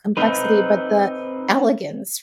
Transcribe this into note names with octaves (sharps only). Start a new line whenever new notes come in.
C4 D#4 B4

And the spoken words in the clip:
complexity, but the elegance,